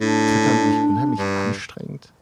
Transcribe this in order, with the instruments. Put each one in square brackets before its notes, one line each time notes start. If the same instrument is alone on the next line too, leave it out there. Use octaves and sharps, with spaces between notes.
[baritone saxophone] A2 [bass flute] D4
[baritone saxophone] G2